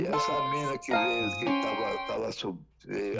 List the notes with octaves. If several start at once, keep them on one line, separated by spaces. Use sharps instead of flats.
F4 A4 C6
F3 F5 G#5 A#5 D#6
C#4 G5 C6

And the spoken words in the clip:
E essa mina que veio, que estava tava,